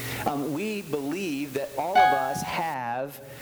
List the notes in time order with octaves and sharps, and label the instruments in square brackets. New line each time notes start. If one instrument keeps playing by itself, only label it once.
[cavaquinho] F#5 G#5 D#6